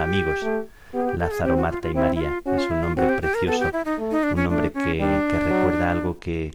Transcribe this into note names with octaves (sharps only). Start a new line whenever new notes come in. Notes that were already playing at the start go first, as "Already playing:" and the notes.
Already playing: G4
A3
B3 G4
G#4
G4
A4
G#4
C4 G4
F#4
F4
F4
C4 E4
E4
F4
C#4 F#4
F4
E4
F4
C4 F#4
G4
G4
A#4
B3 A4
G4
E4
D#4
A3
D#4
D4
C#4
A3 D4
C#4
G3 D4
F#3